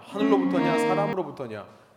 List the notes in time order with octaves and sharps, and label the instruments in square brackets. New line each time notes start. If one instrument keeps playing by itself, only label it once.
[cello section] F#3 C4 C#4
[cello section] D#3 [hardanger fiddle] A#3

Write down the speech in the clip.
하늘로부터냐? 사람으로부터냐?